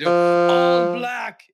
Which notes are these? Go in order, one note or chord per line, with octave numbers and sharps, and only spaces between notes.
F3